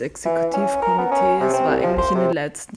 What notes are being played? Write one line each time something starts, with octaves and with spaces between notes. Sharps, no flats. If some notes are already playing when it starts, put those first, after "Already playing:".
E3
C#4
A#4
B3
C#4
C3
C4
C2
F3
C5
C3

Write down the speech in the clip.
Exekutivkomitees war eigentlich in den letzten